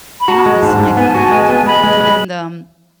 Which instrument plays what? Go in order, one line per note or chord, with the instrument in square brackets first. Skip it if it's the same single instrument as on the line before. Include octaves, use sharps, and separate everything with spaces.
[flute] B5
[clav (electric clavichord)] F#4 [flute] A5
[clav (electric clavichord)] G#3
[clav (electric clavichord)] G#2 [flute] A5
[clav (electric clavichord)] G#2
[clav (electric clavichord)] B3 [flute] G#5
[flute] A5
[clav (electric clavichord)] F#4 [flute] G#5
[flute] A5
[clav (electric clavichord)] G#3 [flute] G#5
[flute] A5
[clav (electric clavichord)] B3 [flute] G#5
[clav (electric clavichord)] G#3 [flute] B5
[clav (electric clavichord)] G#3
G#3